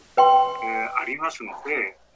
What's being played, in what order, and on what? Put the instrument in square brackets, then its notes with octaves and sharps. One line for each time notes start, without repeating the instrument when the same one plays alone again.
[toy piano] B4 G5 C6